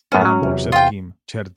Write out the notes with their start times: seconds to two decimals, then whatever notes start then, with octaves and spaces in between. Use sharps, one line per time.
0.12 F#2 B3 C#4 A5
0.25 F#3
0.42 E2 C3
0.72 F4 G5